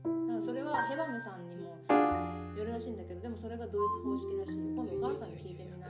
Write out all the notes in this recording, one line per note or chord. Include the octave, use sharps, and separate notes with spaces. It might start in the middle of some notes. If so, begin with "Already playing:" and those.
E4
A#5 G6
D4 F4 F#4 G#4
C6
C4
G4
D#4
G4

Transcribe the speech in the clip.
だからそれはヘバメさんにもよるらしいんだけどでもそれがドイツ方式らしいよ。今度お母さんに聞いてみな。